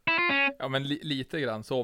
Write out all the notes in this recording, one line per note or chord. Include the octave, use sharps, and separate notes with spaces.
E4
F4
C#4